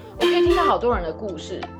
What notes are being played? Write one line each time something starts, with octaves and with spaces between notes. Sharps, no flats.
F4
G4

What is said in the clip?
我可以听到好多人的故事，